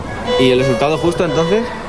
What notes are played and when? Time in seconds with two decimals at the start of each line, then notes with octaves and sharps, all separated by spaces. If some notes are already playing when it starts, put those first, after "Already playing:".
0.26 B4
0.60 C#5
0.93 B4
1.27 B4